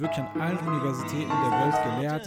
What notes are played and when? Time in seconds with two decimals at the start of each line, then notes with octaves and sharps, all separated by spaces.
0.03 G#2 E5 G#5
0.35 E3
0.66 E3 C6 D#6
0.99 G#2
1.30 D#3 A5 C#6
1.52 F#5 A5
1.62 D#3
1.73 D#5 F#5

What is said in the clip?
wirklich an allen Universitäten der Welt gelehrt.